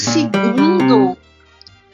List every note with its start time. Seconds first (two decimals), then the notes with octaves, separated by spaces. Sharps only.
0.07 A#2
0.34 G3
0.58 G3
0.80 C3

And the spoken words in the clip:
segundo